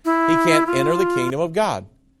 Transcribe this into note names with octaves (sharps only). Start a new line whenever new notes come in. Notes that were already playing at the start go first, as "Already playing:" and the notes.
E4
F4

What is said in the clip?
he can't enter the kingdom of God.